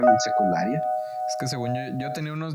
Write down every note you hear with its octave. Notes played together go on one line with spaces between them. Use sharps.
D#5 F#5